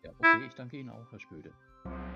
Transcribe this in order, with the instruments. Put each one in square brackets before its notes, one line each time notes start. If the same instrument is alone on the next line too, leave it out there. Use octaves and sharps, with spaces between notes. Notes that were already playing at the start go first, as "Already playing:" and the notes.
[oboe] E4